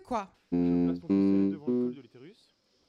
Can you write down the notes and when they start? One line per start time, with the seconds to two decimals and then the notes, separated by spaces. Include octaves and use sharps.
0.52 F2
1.09 G2
1.67 B2